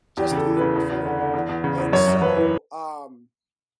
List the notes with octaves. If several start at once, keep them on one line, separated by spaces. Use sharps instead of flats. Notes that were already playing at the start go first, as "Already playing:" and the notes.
E2 G4
C#3
A4
E3
C#3 B4
E2
E2
D3
D3
E2
E2
C#3
E2
F#2 C#5
F#2
F#2 B4
E3